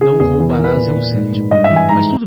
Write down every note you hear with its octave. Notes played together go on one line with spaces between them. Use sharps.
C#3 G#4
E2 G#4
E3
A#4
E3
B4
A#2
A#2
G#2
G#2
G2 D#5
E5
E3
G#5
G#2 A#5